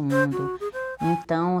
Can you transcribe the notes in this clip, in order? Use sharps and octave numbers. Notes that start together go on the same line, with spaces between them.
C5
F#4
G#4
C5
G#5